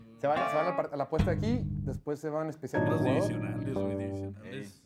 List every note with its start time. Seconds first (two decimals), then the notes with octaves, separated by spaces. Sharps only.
0.36 A3 C4 C#4 D5 F5
0.50 C#4
1.19 D1 G2 D3 D#3
2.74 G#1 A#2 F#3 D4 D#4 G#6
3.76 G2 G3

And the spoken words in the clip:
se van, se van a la apuesta de aquí, después se van especial por Los jugador. divisionales, güey, divisionales.